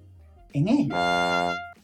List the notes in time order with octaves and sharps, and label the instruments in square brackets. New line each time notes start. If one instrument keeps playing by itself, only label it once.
[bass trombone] F2 [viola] F5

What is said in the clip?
en ello.